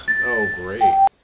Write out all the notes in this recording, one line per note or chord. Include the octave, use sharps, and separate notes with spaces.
A6
G5